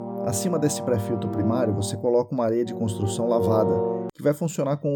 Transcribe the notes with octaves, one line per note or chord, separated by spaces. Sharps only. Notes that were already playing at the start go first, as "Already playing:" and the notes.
Already playing: A#2 G3
E4
A#2 F#3 F#4
G4
A#4